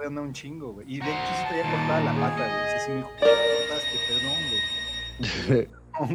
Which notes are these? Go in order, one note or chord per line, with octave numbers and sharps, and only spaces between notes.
F#4 C5 A#5
A5
D#2 A#2
G#4
D#5
A#4 D5 A#6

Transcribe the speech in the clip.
de onda un chingo, güey. Y de hecho sí traía cortada la pata, güey. O sea, sí me dijo, güey, me cortaste, perdón, güey. No,